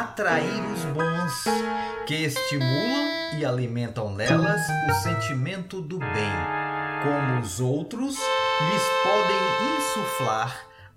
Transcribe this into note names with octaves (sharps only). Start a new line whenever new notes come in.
C#3 B3 E4 A#4
B5 D#6 G6 G#6
A3 A#4 G#5
C5
E4
B2 E3 D#6 G#6
D#3 G#5
D#3 G5
G2 A#4
A2 E5
D3 D#4 G#4 F5 G#5 A5
A4 C5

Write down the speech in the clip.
atrair os bons, que estimulam e alimentam nelas o sentimento do bem, como os outros lhes podem insuflar